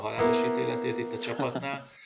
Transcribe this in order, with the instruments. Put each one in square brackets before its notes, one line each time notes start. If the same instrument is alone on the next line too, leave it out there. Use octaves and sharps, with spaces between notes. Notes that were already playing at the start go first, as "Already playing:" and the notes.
[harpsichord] A#3 B3 E4